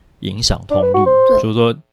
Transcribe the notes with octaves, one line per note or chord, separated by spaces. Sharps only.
D4
B4
F#4
C5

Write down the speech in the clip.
影响通路。对就是说，